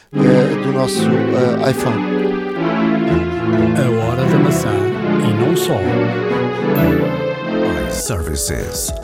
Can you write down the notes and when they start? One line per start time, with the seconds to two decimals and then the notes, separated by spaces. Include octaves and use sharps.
0.11 D3 G3 C4 D#4 G#4
0.52 G4
0.93 A2 E3 A3 C4 F#4
1.33 G4
1.73 F#3 B3 D4 G#4
2.14 G4
2.54 E3 A3 C#4 E4 F4
3.35 A2 E3 A3
3.76 F4
4.15 C3 E3 G3 C4 E4 F#4
4.56 F#4
4.96 D3 F3 G#3 F4
5.37 F#4
5.77 A#2 F#3 A#3 D4 F#4
6.18 G#4
6.58 C#3 E3 G3 B3 D4 A4
6.98 C5
7.39 F3 A3 C4 D#4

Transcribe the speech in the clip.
uh, do nosso uh, iPhone. A hora da maçã e não só. iServices.